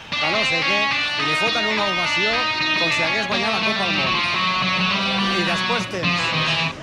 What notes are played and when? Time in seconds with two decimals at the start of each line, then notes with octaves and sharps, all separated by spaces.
0.12 D4
0.23 C#4
0.34 C4
0.62 C#4
0.91 D4
1.20 D#4
1.48 D#4
1.71 D4
1.77 D#4
2.05 D4
2.33 D#4
2.62 D#4
2.77 D#4
2.91 D4
3.05 C#4
3.33 A#3
3.48 A3
3.63 A3
3.76 G3
3.95 F#3
4.06 F#3
4.15 F3
4.34 F#3
4.63 F#3
4.81 F#3
4.91 G3
5.19 G3
5.47 F#3
6.04 F3
6.19 E3
6.33 D#3
6.47 E3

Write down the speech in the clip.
que no sé què, i li foten una ovació com si hagués guanyat la Copa al Món. I després tens